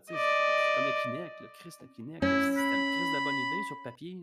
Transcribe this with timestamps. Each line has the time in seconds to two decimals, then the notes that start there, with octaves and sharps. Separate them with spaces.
0.11 D5 D#5
2.22 C#4 E4
2.58 B5